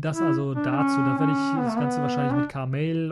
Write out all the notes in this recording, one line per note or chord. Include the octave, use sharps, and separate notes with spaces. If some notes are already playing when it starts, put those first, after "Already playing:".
E4
D4
D4
C#4
C#4
B3
A3
B3
D4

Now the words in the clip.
das also dazu. Da werde ich das Ganze wahrscheinlich mit Carmail